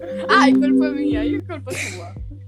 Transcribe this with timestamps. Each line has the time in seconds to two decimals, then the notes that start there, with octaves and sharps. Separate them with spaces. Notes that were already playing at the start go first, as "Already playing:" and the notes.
Already playing: C5
0.11 G3
0.31 C4
0.51 G4
0.70 B4
0.91 D4
1.11 F4